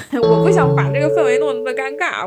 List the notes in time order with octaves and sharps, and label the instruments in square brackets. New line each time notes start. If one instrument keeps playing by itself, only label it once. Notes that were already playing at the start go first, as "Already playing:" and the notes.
[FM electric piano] E3 A4 C#5
C#3